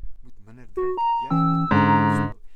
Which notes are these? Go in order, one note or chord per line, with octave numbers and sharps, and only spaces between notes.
F#4
A#5
E3 C#4 G5 E6
G#2 D3 C#4 A4 A#5